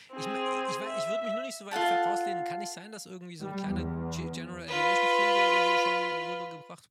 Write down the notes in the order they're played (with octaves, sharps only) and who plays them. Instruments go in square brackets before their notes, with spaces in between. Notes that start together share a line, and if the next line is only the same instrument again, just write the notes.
[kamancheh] C4 G#4
E5
[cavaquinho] F4 A4 F#5 A5
[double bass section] G3
E2
[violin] F4 B4